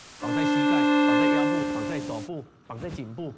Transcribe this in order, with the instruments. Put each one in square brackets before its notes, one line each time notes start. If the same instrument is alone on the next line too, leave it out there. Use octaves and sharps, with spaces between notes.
[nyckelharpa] D4 C5